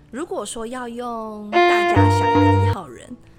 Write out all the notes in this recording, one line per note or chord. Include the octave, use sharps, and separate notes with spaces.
F4
G2 A#4
G2